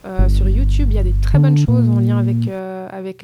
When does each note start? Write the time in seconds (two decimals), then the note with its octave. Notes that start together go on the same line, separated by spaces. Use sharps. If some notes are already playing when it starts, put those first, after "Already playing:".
0.19 G1
1.34 D3
1.68 A#2